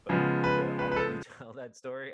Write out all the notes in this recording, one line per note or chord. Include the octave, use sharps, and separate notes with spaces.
C#3 F3 G#3 B3
B4
B4
B4
A4